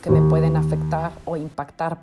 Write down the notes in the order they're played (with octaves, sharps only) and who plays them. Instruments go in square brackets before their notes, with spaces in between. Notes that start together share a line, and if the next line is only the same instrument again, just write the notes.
[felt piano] D#2